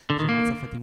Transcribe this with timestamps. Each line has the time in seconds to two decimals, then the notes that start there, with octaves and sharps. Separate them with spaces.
0.10 D3
0.19 D#3
0.29 A#3